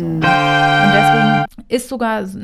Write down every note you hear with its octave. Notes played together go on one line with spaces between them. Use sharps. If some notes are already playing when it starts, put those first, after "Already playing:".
D3 C5 F5 G5